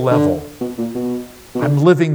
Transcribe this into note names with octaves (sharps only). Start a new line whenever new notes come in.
D3
B2
A#2
B2
B2
D3